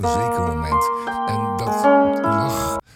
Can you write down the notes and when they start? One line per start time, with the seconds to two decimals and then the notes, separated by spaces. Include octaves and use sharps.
0.03 A#3
0.47 A#3
0.72 C6
1.07 G5
1.66 G#3
1.84 C#4
2.24 E4